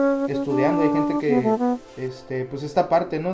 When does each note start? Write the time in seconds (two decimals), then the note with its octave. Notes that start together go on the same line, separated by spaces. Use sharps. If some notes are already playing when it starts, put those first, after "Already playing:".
Already playing: C#4
0.32 C#4
0.48 D4
1.27 B3
1.43 A3
1.58 B3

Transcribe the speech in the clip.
estudiando. Hay gente que, este, pues esta parte, ¿no?